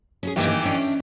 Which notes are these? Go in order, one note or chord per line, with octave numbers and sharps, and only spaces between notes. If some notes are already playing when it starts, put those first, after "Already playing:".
C#4 F#4 G#4
G2 D#3 E3 A#3 G4
C#4 D4 E4